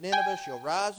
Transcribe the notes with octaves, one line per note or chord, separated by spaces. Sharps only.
G5 G#5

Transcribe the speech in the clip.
Nineveh shall rise